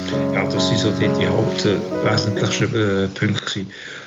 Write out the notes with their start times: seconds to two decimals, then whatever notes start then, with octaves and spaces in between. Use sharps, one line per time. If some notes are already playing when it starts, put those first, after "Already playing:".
Already playing: F#2
0.11 C#3 G#3 C#4
0.56 F#2
1.01 C#3 G#3 C#4
1.46 F#3
1.91 D#4 B4
2.35 F#3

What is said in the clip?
ja, das sind so die, die hauptwesentlichsten äh, Punkte gewesen.